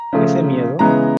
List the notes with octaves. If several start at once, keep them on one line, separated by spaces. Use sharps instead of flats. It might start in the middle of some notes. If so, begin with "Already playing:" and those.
Already playing: A#5
C#3 F3 A3
C#3 E3 G#3 B3 A#5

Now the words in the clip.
ese miedo